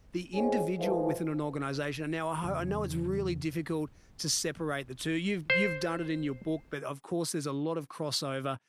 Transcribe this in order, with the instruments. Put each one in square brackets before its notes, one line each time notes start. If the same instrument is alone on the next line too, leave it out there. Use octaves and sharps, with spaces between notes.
[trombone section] F2 G#2 C4 C#4 G#4
G#2 E3 F3 G#3 A3
[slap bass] E2 C#3 F#3
[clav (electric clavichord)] C5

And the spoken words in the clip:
the individual within an organization. And now, I know it's really difficult to separate the two. You've you've done it in your book, but of course, there's a lot of crossover.